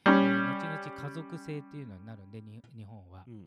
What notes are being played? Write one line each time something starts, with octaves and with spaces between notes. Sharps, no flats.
G3 C#4